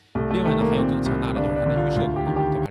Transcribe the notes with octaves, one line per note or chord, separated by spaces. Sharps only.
C2 A3
A3
D#3 A3
A#3
A#2 C4
C2
G1 D4
D4
D3
F4
D2 F4
G4
D#3
G4